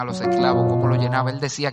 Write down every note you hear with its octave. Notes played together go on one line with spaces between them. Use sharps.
F#3
F#3 F4
F#3
B2
B2
B2
B2